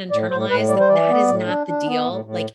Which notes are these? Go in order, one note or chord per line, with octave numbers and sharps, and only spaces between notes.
A2 D5
A2 C5
A2 B4
G3 D5
C5
E3 D5
B3
A2
D4
D4
B3
A2
A2